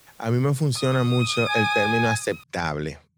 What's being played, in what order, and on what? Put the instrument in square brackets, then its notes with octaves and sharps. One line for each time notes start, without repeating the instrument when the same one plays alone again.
[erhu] D#6
[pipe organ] G#5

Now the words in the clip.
A mí me funciona mucho el término aceptable